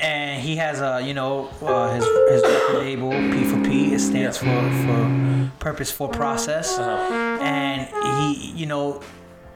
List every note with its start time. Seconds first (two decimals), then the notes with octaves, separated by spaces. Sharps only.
1.67 G4 C5 G#5
2.00 A4 A#4
2.16 C5
3.11 G#3 C#4 D#4 A#4 C5
4.41 C3 C4 C#4 F4 F#4 A4
6.09 A#3
6.66 F#4
7.10 A#3
7.39 C#4
7.93 G#4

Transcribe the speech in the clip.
and he has a you know uh, his his record label P for P. It stands Yeah. for for purpose for process, Uh-huh. and he you know.